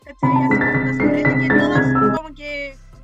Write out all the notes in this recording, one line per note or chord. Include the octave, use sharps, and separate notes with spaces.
C3 B5
A5
G#3 D4 B6
A6
C3 B6
G#3 D4 C7
C3 B6
G#3 D4 A6
C3 G#6
E6
G#3